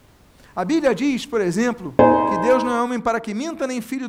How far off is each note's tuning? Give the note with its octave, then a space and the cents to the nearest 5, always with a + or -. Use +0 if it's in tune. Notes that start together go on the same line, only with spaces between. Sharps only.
D#4 +30 C5 -25 G#5 +0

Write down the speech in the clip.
A Bíblia diz, por exemplo, que Deus não é homem para que minta, nem filho